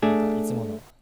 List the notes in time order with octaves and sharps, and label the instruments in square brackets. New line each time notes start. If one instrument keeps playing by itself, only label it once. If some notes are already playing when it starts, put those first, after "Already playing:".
[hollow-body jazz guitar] A3 D4 G#4